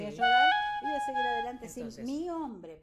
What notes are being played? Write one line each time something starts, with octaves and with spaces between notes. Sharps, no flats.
F#5
G#5
G#5
G#5